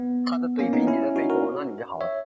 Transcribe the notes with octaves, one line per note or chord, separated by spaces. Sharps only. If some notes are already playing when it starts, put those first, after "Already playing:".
Already playing: B3
A#3 C#4
B3 D#4
C#4 E4
D#4 F#4
F#4 A#4
C#5 E5